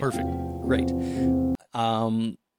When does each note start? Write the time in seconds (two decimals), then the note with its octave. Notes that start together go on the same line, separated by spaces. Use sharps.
0.05 F5
0.13 E2 C3 F3 C4 G5
0.64 E2 C3 F3 C4
1.15 E2 C3 F3 C4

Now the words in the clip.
perfect. Great. Um,